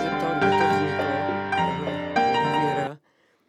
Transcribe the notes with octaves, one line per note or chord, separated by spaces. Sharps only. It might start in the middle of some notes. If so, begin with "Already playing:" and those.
Already playing: D2 G3 C4 F5 G5
D3
G2 G5
A#5
G5
G2
D4
G3
G5
F2 A#5
D4
A#3 G5
A#5
D3
A#5